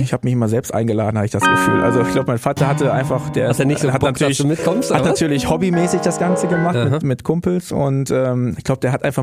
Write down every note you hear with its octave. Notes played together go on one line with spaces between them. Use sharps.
F#2 A#5 D#6 G6
D3 D#3 A#3 B3
E3 G#4 B4 C#5
B3
D#3 G#3 F5 G#6
A4 B4 C#5
F#4 F#6 G6 B6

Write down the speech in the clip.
ich hab mich immer selbst eingeladen, habe ich das Gefühl. Also ich glaube, mein Vater hatte einfach, der du nicht so hat Bock, dass natürlich, du mitkommst, hat was? natürlich hobbymäßig das Ganze gemacht mit, mit Kumpels und ähm, ich glaube, der hat einfach